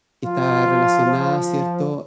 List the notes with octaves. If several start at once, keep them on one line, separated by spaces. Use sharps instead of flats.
F3 F4
F3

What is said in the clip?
que está relacionada, ¿cierto?